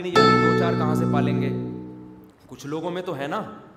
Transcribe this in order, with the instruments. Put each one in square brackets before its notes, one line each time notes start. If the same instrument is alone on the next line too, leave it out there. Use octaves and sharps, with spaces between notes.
[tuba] B1 [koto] A4